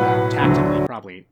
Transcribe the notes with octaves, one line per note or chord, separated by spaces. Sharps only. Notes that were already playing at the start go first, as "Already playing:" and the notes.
Already playing: B1 A2 F#3 B4 F#5
D2 D3 F#3